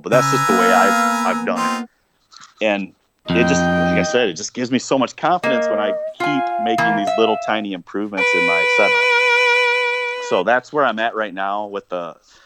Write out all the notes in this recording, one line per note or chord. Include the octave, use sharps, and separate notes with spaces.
C#3 B4 G#5 A#5 E6
A#3 B3 F5
C4 D#4 F4 C6
F2 D#5 G5
A#3 D#5
F4 F5 G#5
E3 A#3
E5
B4 D7